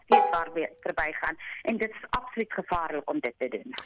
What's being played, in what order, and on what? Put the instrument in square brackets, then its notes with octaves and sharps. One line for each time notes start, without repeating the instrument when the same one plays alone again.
[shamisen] B4 G5 G#5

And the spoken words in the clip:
steeds weer verbygaan en dit is absoluut gevaarlik om dit te doen.